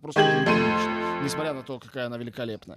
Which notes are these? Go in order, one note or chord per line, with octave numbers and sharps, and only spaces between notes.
D#3 G#3 G4 G#6 F#7
F2 A3 C6 D#7